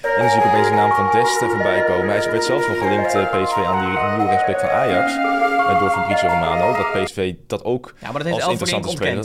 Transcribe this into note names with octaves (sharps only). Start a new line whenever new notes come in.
A#4 C#5
A#4 G#5
G#4 G#5
F#4 A#4
A#4 G#5
C#6
G#5
F#4
F4
D#5
D#5
F4
G#4
A#4 D#5
F4
A#4
F4
A#4
F4
C5 C#5 G#5
D#5
F5
A#4
C6
A#5 C6
A#4
F#5
C6
D#5
A#4
D#5 F#5
C5
C#5
C5
D#5
C5
C#4 F5
C#4
G#4
G#4
C#6
C#6
A#5
D#5
F5 A#5
G#4 D#5
A#5
G#4 F5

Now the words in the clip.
En dan zie ik opeens de naam van Dest voorbij komen. Hij werd zelfs nog gelinkt, uh, PSV, aan die nieuwe rechtsback van Ajax. door Fabrizio Romano. Dat PSV dat ook Ja, maar dat heeft interessante speler.